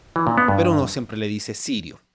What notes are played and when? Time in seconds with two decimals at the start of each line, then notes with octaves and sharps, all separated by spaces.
0.16 E3
0.27 A#2
0.38 B3
0.48 G2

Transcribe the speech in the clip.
Pero uno siempre le dice Sirio.